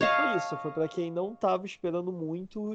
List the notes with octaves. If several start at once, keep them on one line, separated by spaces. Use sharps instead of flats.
C#5 D#5 F5 A5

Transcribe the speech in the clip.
que foi isso. Foi pra quem não tava esperando muito